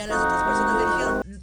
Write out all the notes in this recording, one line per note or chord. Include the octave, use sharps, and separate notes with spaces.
F2 D#4 F#4
C3 D#3 G#3
F2
C3 D#3 G#3